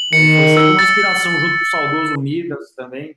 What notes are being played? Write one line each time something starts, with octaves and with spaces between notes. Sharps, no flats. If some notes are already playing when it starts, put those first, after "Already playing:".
Already playing: F#7
D#3 C#7
C#7
E6
A6